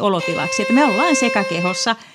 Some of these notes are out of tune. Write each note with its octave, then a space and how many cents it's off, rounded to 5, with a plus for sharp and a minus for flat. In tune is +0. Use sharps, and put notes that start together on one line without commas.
C5 +15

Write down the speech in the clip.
olotilaksi, että me ollaan sekä kehossa